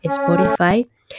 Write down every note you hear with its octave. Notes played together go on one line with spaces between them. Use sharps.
C#4
A3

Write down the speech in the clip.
Spotify